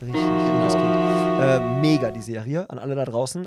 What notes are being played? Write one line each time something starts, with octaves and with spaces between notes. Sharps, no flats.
D#3 F3 F#4 E5